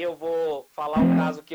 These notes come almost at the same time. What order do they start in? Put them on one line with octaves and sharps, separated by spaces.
A3 C4 F3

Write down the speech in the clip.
eu vou falar um caso que